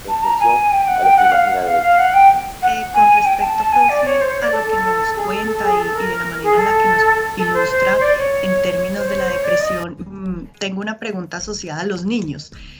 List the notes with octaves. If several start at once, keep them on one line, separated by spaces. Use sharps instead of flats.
A5
A#5
G#5
G5
F#5
G5
F#5
F5
F#5
F5
F5
F#5
G5
F#5
G#5
G5
A5
A5
G#5
D5
C#5
C5
C#5
D5
A4
A4
G#4
A4
A4
G#4
A4
A#4
G#4
A4
A4
C5
C5
D5
C#5
C5
C#5
C5
C#5
D5
D#5